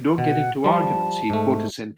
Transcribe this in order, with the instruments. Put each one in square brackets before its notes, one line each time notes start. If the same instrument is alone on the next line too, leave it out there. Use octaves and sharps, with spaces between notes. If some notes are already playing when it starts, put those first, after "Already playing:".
[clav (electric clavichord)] B2 [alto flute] F#5
[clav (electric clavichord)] F3 G3 [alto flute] A5
[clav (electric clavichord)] G#2 A3